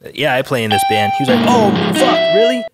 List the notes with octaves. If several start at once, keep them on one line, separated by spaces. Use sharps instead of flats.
G5
G#2 A#3
F3 G#3
D#4 F#4
E5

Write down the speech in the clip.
Yeah, I play in this band. He was like, Oh, fuck, really?